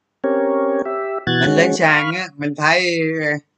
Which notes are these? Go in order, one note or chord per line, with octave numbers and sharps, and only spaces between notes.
C4 C#4 G4 A#4 C#5
G4 E5
B2 E3 F#4 F#6 G#6 A6
G#3 C#4 F#4
F5 B5 C#6 F6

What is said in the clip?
Mình lên sàn á, mình thấy